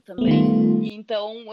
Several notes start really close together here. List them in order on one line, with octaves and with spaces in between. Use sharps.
B3 A3 G3 D#3 F4